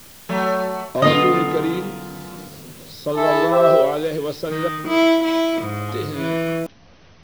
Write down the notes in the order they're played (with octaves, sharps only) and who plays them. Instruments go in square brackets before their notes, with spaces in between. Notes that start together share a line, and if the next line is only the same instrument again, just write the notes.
[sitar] F#3 A3
[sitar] F#2 F4 A#4 [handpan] D3 B3 [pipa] D#5
[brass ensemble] E4 G#4 A4
G4 C5 E5
[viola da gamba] D#3
E4
E4
G#2
E3